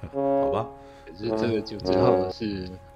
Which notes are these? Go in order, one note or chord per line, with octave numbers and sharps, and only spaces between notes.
C#3
A2
F#2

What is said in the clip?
好吧？可是这个就之后是。